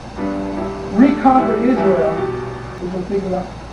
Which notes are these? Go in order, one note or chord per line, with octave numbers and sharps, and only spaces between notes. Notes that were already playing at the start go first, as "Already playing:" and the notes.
G2 G3 B3 D4
G2 G3 E4 G4
A2 A3 G4
A2 E3 G3 E4 G4
E2 E3 G3 E4 G4
B2 G4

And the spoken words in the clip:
reconquer Israel, which we'll speak about